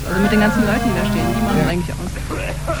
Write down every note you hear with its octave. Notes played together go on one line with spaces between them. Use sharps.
F3
G#3 A#3
F3
D#3 G#3
A#3
C3
G#3
A#2 A#3
A#2
D#3 C4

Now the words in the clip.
Also mit den ganzen Leuten, die da stehen, die machen es eigentlich aus.